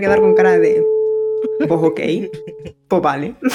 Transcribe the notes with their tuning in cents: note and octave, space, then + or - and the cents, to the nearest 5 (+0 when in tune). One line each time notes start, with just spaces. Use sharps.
A4 -20